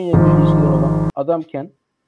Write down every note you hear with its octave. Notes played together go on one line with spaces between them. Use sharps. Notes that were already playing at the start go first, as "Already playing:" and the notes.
G#1 G#2 F3